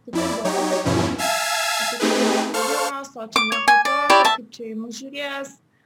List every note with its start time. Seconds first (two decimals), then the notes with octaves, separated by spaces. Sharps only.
0.13 F2 E4 D5
0.44 F#3 D#4 G4 C#5
0.85 E2 G2 B2 F3 C#4 E4
1.18 E5 F5 G#5 A5 E6 G#6
2.00 A3 C4 D#4 G4 G#4 B4
2.54 A4 C5 F5 C#6 F6
3.36 D6
3.52 C#5
3.68 G#5
3.85 D5
4.10 E4 G4 C#5 D5
4.25 E5 A5